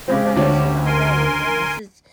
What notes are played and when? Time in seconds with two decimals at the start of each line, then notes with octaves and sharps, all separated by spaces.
0.08 C#3 G#3 C4 G4
0.36 D2 C#4 D4
0.85 A#4 G#5 C6